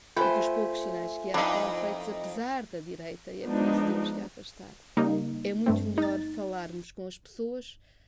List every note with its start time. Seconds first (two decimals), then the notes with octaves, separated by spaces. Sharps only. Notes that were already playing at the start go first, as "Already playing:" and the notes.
0.17 A3 F4 B4 C5 E5 G5 G#5
1.34 F2 E3 A#3 D4 D#4
3.43 F3 G#3 B3 D4 D#4
4.97 C#3 G3 A#3 D#4
5.66 G2 A3 C4
5.98 D#4 A6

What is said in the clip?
E que os poucos sinais que há foram feitos apesar da direita e é por isso que temos que a afastar. É muito melhor falarmos com as pessoas